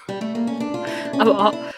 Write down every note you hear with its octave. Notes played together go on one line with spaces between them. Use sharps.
G3
A3
A#3
C#4
D4
F4
E4
D4
C#4
C#4
D4
E4